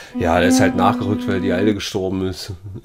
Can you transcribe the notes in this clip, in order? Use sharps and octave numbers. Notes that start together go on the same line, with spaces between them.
B3
C4
B3